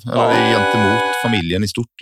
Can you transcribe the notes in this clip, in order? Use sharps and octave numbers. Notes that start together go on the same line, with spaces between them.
C#4 D4 G4 B4 F#5 G#5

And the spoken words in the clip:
Ja. Eller gentemot familjen i stort.